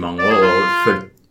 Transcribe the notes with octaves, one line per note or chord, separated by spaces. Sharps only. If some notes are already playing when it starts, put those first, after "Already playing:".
D5
G#4
F4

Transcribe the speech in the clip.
mange år og fulgt